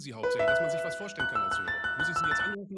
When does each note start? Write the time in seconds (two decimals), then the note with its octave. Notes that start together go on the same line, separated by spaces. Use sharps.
0.23 B4
0.39 E5
0.48 F#6
1.20 F#6
1.35 E6
1.51 F#6
1.68 A6
1.84 F#6
2.00 F#6
2.16 E6
2.24 F#6
2.31 A6
2.40 F#6